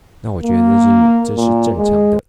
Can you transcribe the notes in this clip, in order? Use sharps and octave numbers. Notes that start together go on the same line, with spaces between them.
A#3
A#2
G#3